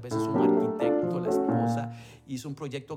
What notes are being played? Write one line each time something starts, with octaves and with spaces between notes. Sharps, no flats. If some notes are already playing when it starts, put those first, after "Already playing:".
A2
F#3 A#3 D4 G4
A3
D4 F4 A4 D5
F3
A3 C#4 F#4
A#2